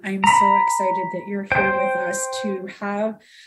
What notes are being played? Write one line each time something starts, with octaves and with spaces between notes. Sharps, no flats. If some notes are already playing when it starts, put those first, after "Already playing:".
A#5 B5
C5 G5